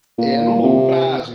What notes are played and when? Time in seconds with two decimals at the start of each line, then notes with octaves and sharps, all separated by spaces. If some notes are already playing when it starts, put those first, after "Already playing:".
0.18 A#2
0.63 C3